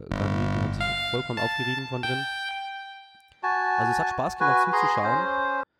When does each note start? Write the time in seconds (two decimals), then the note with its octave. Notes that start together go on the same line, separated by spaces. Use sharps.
0.11 G1
0.81 F5
1.37 A5
2.03 G5
3.43 F#4 G#5 A5
4.40 F#4 B4 G#5
4.73 G#4 A#5 C6
5.04 C#4 C5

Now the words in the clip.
Gadoui, die haben sich vollkommen aufgerieben von drin. Also es hat Spaß gemacht zuzuschauen.